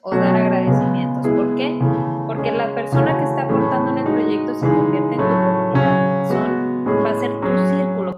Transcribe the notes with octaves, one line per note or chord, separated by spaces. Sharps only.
B2 F#3 A3 C#4 F#4
C#3 G#3 B3
G#3 B3 E4 G#4
C#3 E3 A3
G#3 C#4 G#4
C#3 E3 A3 C#4 F#4
A2 E3 A3 C#4 G#4
G#3 D#4 F#4
C#3 E3 G#3 D#4 G#4
A2 F#3 A3 C#4 F#4
C#3 F#3 C#4
G#3 B3 F#4
A2 G#3 C#4 G#4
F#3 C#4 G#4